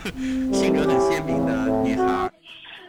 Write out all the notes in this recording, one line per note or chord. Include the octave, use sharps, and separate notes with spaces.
C4
A2 D#3 G3
C#4 E4 G4
E2 C#3 E3 C4
A2
F#4